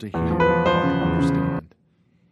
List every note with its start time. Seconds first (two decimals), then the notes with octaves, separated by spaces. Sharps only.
0.14 E2
0.31 F3
0.40 B4
0.49 F3
0.66 F3 C5
0.83 C#3
1.01 E2
1.19 C#3